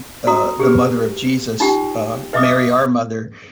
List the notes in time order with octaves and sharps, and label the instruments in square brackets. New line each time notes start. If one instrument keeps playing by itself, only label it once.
[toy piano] F#4 A#5 D#6
G4 G#4 B4
D#4 F4 G4 G5
B4 D#5 E5 D6 D#6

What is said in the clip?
uh, the mother of Jesus, uh, Mary, our mother,